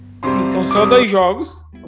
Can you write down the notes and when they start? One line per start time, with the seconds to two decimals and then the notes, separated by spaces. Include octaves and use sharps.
0.23 F2 C3 G3 C6
0.71 D6
0.75 F2 C3 G3 D#6